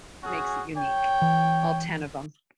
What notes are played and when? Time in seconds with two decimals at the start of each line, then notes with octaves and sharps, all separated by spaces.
0.24 C#4 F#4 G#4
0.77 C#5 G5
1.22 E3